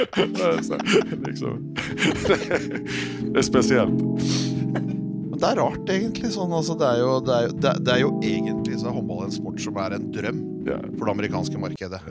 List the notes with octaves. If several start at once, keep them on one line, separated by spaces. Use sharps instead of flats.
F3 A3 D4 G4
A3 C4 E4
A3 C4 E4
D3 F3 A3 C#4 E4
D3 F3 A3 C#4 E4
F3 A3 C4 D#4 G#4
F3 A3 C4 D#4 G#4
B2 F#3 A#3 D4 G4
B2 F#3 A#3 D4 G4
A3 C4 E4 G#4
A3 C4 E4 G#4
C3 F3 A3 C4 D#4
C3 F3 A3 C4 D#4
C3 D#3 G3
C3 D#3 G3
D#3 G3 C4 E4 A4
D#3 G3 C4 E4 A4
E3 G3 C4 E4 A4
E3 G3 C4 E4 A4
A3 C#4 E4 A4
A3 C#4 E4 A4
C#3 E3 G3
C#3 E3 G3
A3 C#4 E4 G4
A3 C#4 E4 G4
A#2 G3 A#3 C#4
A#2 G3 A#3 C#4
E3 G#3 B3 D#4
E3 G#3 B3 D#4
E3 G3 C4 D#4 F#4
E3 G3 C4 D#4 F#4
F3 A3 C4 D#4 G4
F3 A3 C4 D#4 G4
D3 F#3 B3 D#4 G4